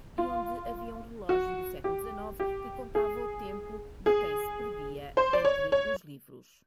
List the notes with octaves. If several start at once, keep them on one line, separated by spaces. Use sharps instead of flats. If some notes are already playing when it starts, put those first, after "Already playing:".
F4
F#4
G4
G4
G#4
G#4
C5
D5
C#5
C#5